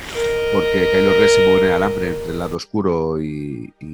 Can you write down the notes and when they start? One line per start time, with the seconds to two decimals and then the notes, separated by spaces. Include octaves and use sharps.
0.13 A#4 D#5